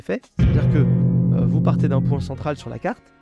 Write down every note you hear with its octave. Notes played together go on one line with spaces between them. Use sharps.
F1 A#1 B2 F3